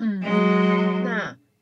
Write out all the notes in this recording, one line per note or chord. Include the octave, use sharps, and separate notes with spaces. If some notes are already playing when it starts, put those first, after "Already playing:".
F#3 G#3